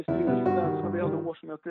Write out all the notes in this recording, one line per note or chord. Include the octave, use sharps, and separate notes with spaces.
E2 E4
B2 G3 B3
G2 F#4
D#3 G3
G2
D#3 G3